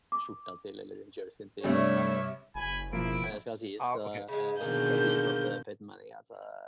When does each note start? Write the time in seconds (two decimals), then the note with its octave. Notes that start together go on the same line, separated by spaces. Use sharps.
0.12 D6
1.64 G2 C3 G3 A3 C#5 E5
2.55 F#1 G#5 B5
2.93 B1 F3 A#3 E4 D7
4.28 C#3 G#3
4.61 B2 D3 D#3 A#3 G#4 G6